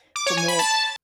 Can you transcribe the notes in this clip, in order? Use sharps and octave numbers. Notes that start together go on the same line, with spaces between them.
D6
C#5
G#5
B5
A5